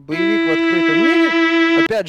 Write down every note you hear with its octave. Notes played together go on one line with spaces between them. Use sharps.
E4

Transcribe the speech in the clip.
боевик в открытом мире. Опять